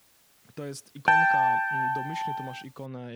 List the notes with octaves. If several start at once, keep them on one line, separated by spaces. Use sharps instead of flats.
G5 A5